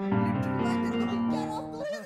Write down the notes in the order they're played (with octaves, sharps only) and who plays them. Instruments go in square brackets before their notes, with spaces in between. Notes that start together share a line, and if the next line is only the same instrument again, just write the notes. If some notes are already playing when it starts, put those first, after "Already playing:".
Already playing: [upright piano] G3
[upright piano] G2 [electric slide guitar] A#2
[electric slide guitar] C3 [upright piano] C4
[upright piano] F3 [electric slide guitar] A#3
[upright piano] F3
[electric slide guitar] A#3
[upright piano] A#2
D#3